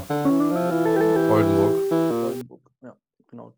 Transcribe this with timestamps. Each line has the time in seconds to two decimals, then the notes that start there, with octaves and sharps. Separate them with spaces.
0.10 D3
0.25 C#4
0.30 E3
0.40 D4
0.51 F3 E4
0.71 E3 F4
0.86 A4
0.96 G4
1.01 A4
1.16 G4
1.91 E3
2.11 A#2